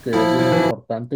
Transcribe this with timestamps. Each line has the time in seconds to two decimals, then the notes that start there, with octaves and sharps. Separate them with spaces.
0.13 F3 E4
0.39 F3 E4
0.52 E3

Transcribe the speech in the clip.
que es bien importante